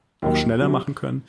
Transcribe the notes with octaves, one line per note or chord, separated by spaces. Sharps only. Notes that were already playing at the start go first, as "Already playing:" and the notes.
D#2 D#3 F#3
C3 F#3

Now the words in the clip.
auch schneller machen können.